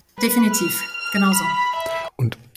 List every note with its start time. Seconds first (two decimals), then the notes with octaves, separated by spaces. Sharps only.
0.19 B4
0.53 F6
0.99 F6
1.34 B5
1.75 E5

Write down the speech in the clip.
Definitiv, genauso. Und